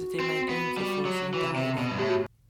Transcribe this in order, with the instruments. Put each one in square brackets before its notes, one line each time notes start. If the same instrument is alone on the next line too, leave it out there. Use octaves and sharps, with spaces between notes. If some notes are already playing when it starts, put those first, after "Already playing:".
Already playing: [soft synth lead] F#4
[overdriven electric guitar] C4
B3
G3
F#3
E3
C3
B2
G2
[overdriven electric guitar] A2 [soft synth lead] G4
[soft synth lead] F#4